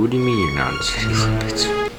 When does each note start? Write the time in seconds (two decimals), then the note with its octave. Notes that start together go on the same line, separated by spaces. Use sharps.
0.10 C#6
0.53 F6
0.94 A2
1.49 G#4